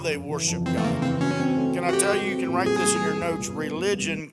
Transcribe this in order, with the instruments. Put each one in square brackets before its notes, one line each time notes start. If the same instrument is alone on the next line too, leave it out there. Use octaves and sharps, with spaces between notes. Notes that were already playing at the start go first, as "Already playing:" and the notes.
Already playing: [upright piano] F2 C#3
C#3
E3
F2
[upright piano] E3 [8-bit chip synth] C4
[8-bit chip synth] A3
[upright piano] C#3 [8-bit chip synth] A#3
[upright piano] E3 [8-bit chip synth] C4
[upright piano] F#3 [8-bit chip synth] C#4
[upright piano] C4
A3
C4
[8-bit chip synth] F#4
[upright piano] A3 [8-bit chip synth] G4
[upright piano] F#3
C4
A#2
[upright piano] C2 [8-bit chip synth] G#4
[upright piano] C2
B3
C2
B2
B3
B2
C2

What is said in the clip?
they worship God. Can I tell you, you can write this in your notes religion